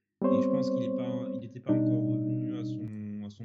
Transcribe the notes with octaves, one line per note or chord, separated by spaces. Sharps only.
G3 B3 C4 C5 C#5
B2 G3 D4 D#4